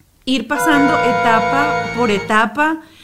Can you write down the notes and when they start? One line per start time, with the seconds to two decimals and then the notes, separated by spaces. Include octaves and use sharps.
0.55 B4 F5
0.72 A1 A#4 C#7